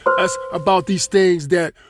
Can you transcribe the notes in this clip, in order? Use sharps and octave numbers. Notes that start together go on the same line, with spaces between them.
B4 C5 C6